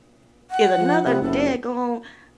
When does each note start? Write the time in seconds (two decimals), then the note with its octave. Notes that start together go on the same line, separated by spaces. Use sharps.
0.51 F#5
0.77 F3
1.06 C3 B3
1.22 F#1 A4